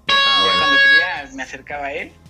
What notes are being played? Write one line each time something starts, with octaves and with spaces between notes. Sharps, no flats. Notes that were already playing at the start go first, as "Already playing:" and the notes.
C#5